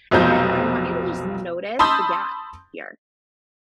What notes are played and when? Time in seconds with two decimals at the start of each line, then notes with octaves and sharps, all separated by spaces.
0.11 F1 B1 B2 F3 A#5 G6
1.79 A5 B5 C6 D#6 E6 G6